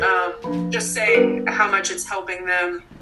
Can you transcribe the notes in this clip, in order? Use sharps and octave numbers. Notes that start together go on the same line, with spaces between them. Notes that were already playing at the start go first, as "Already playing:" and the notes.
Already playing: A#4
F3 A#3 D4
A#4
G3 B3 D4 B4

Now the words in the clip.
Um, just saying how much it's helping them